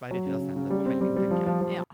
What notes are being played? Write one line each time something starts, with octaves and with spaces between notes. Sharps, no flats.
F#3
C#3
C#3
C#3
G3
C4
G3
G3
F3
F3
F3